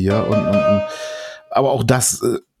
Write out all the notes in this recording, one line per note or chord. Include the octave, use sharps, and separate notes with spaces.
D4
D#4
D#4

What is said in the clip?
ja. Und, und aber auch das äh,